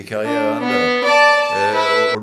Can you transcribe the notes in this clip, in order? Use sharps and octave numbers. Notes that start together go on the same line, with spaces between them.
D4
B3
D5 A5
A5
E4 B4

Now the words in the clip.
i karriären där. Eh, och, och,